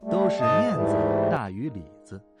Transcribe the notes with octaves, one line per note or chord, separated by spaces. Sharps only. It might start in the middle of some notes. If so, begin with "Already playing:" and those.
G3 A3
G#2 D#5 A5
G#2 E3 G3 A3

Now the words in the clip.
都是面子大于里子，